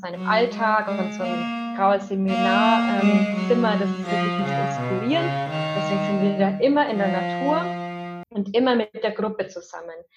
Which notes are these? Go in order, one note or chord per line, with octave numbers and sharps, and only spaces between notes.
F#3
G#3
G#3
A#3
A#3
G#3
F#3
F3
C#3
B2
C#3
D#3
F3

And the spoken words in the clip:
seinem Alltag und so ein graues Seminarzimmer, ähm, das ist wirklich nicht inspirierend. Deswegen sind wir da immer in der Natur und immer mit der Gruppe zusammen.